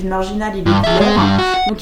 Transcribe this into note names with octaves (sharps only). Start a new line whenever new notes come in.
G2
G#4 E5
G#3
G2 G3
F#4
F#5